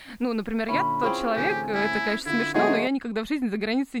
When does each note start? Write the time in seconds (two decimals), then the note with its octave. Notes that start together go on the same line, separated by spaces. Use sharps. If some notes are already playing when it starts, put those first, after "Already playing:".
0.68 A#2 D3 C#4 E5 B5
1.03 C4 C#4 E4 F4 G#4
1.36 A1 D2 A2 G4 G#5
1.74 E4
2.26 D3 E4 F4
2.54 F#3 G#3 A3 B3 G#4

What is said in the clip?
ну, например, я тот человек, это, конечно, смешно, но я никогда в жизни за границей